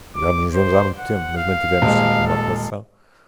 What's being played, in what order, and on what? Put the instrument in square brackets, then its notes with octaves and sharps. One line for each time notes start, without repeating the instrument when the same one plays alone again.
[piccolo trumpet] D6
C5
F#5
F5
[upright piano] D#1 G#3
[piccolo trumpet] A4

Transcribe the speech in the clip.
Já nos vemos há muito tempo, mas mantivemos sempre uma relação.